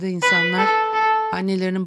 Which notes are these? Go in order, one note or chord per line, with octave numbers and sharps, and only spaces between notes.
B4
A4
A4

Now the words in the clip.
de insanlar annelerinin